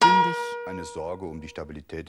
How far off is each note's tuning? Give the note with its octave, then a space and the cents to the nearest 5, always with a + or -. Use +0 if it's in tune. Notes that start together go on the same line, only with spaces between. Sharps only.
A#4 +40